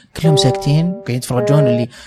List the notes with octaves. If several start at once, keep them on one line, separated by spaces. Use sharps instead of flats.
G3
G#3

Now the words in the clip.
كلهم ساكتين قاعدين يتفرجون اللي